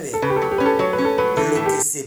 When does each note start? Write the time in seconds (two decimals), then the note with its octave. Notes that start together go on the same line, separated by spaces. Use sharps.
0.14 A4
0.22 C#3 B4
0.30 G4
0.36 A4
0.42 F#3
0.51 G4
0.58 C#4 B4
0.66 A4
0.79 F#3 C#5
0.93 B4
0.98 C#4
1.05 A4
1.18 F#3 B4
1.37 E3 A4
1.55 A2
1.66 G4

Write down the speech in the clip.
bien, lo que se